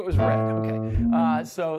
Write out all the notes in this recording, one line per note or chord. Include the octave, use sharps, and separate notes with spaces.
G2
A2
A#2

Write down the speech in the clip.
it was red. Okay. Uh, so